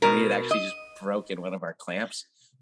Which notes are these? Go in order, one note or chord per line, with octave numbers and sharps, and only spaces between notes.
B2 A#4
D#5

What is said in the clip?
And we had actually just broken one of our clamps.